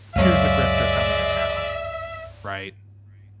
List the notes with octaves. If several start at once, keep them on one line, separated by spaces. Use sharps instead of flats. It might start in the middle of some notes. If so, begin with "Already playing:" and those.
C#2 F#2 F#3 G#3 C#5 D5 E5 F5